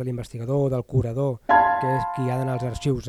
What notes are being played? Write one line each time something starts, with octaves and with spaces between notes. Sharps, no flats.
F5 A5 B5 C6 G#6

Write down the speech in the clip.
de l'investigador, del curador, que és qui ha d'anar als arxius